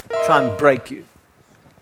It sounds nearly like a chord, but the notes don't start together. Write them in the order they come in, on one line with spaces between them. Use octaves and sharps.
A#4 E5 C6 D#5